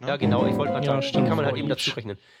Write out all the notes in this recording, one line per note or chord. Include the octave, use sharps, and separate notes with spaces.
E2 G#2 D#3 E3 D4 D#4
F2 A2 G3 B3 D4
B3 C5 F5
C#4
D#3 G#3 C4 D#4 F4 F#4
A2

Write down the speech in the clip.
Ne? Ja, genau. Ich wollte gerade ja, sagen, stimmt, die kann man halt eben dazu rechnen.